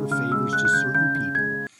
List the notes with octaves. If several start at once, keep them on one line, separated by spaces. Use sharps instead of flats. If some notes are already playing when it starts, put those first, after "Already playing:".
Already playing: C#3 G#3
C#3 F6
G#3 E6
G#3 F#6
F#6
C#3 G6
C#3 G6
C#3
G#3 G#6